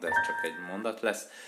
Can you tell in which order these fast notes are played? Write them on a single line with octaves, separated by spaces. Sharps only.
A6 A#5 G6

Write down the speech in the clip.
de ez csak egy mondat lesz,